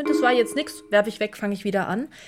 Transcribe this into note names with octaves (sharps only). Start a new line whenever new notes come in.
D#4 E4 G#4